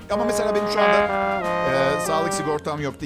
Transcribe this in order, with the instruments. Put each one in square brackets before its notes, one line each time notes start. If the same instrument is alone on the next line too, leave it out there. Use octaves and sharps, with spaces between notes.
[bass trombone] G#3 [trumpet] D#5
[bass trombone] G#3 [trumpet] F5
[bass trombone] G3
[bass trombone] F3 [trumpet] D#5
[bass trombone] F3
[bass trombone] G3 [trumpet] G4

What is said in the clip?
Ama mesela benim şu anda e, sağlık sigortam yoktu.